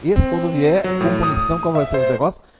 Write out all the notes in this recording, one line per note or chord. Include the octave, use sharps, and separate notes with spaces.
C4
F#3
A2
D#6
E5
C5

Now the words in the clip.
Esse, quando vier com punição, qual vai ser o negócio?